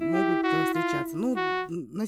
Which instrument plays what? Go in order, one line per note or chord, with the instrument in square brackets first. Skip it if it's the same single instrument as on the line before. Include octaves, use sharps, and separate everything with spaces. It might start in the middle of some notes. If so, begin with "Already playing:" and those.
Already playing: [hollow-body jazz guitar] E4
[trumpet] G4
F#4
F4
F#4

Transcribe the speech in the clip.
могут встречаться. Ну, на